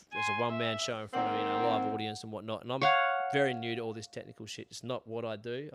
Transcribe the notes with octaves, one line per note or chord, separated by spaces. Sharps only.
G#5 C6
E5
D#3 A#3 C4 F#5
C#5 F5 F#5